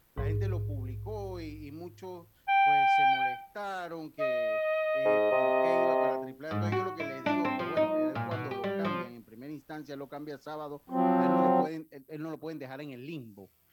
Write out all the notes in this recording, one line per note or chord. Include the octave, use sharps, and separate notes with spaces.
A#1 G#2
G5
D#5
G#2
C3
G#2
F#4
E4
D4
C4
F3
D#4
A#2
B2
G4
G3
F3
F3 F#3 C4